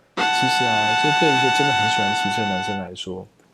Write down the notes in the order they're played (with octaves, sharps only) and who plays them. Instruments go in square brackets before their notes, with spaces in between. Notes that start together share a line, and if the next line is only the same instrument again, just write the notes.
[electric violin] F#5 A5